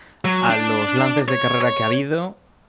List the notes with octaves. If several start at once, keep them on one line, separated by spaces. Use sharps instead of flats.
F#3
D4
C#5
C#5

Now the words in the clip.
a los lances de carrera que ha habido